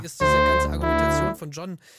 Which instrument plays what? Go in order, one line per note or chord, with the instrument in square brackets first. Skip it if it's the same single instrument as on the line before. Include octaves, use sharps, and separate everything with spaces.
[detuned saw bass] D2 [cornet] C5
[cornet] E4